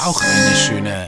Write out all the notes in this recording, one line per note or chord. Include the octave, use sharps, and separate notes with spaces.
D3 G3 C4 G#5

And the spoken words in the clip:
war auch eine schöne